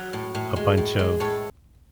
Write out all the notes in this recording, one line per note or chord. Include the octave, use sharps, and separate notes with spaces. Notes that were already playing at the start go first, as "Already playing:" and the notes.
Already playing: F#3
A2
A2
G#3
A2
G#3
A2 A4 C#5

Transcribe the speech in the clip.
a bunch of